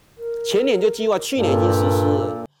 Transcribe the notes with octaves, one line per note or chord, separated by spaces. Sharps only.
A#4
G2 A#2 A4